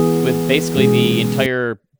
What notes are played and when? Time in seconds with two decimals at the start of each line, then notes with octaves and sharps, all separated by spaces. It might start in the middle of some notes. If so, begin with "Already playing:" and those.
Already playing: E3 B3 G#4
0.75 B2 G#3 C#4 G#4